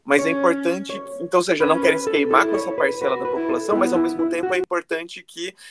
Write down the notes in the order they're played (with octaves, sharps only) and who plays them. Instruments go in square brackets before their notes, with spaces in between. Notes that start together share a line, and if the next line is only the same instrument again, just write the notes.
[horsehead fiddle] C#4 [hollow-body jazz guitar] C#5
[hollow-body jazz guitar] C#5
[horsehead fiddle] C#4 [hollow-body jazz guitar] B4
[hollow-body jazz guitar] B4
A4
[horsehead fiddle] E4 [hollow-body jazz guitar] A4
[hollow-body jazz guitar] C#5
B4
[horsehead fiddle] F#4 [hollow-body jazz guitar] B4
[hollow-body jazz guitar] B4
[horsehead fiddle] E4
[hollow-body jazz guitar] A4
[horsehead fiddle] B3 [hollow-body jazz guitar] E4
[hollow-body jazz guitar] E4
E4
F#4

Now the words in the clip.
Mas é importante, então, ou seja, não querem se queimar com essa parcela da população, mas ao mesmo tempo é importante que